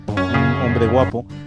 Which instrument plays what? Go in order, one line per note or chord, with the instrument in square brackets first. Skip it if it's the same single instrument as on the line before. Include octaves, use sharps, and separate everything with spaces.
[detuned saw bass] G#2
[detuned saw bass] F#2 [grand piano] C#4
[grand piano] C#3